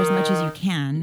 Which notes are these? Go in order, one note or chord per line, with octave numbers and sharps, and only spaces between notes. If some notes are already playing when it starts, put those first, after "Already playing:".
Already playing: D#3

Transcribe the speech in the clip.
as much as you can.